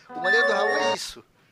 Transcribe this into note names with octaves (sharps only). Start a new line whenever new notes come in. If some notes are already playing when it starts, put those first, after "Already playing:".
B3
C5 A6
C#5 D#5 F#5
A3 G#4
D3 G#3 F5 A#6
A2 C3 A#5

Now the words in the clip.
O maneiro do Raul é isso